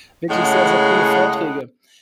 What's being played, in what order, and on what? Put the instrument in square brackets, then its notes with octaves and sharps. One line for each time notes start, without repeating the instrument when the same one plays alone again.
[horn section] A2 C#3 G#3 F#5